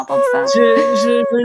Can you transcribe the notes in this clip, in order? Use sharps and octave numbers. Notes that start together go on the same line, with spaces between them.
C#5
B4
C#5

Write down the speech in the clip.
entendre ça. Je, je,